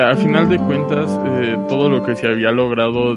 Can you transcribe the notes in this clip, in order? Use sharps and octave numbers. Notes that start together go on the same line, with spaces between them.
G3 A3
G3
G2
G3 C4
D3
G2
G3 D4
G2
D3
G3 D4
G3
G3
C5
F#4
F#4
B3